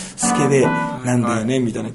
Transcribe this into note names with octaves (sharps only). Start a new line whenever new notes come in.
G#2 D3 F#3 A#3 B3 C#4 D5 F#5
D#3 E3 C4 D4 B4